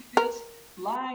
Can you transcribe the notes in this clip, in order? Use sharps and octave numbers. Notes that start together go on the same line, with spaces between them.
A#4